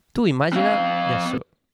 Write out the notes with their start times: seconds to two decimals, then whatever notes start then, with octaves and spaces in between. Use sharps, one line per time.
0.53 C4 F5